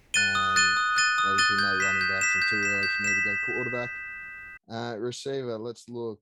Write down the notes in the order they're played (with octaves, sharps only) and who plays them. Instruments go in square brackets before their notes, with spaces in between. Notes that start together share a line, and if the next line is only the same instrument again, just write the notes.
[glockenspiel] F#6 A6 D#7 G7
D#6
F#6 A6 D#7 G7
D#6
F#6 A6 D#7 G7
D#6
F#6 A6 D#7 G7
G6
B6 E7
G6
B6 E7
G6
B6 E7
G6
B6 E7